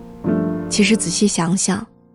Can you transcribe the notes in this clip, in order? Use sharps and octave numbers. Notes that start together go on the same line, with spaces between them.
G2 F3 A3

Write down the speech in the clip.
其实仔细想想，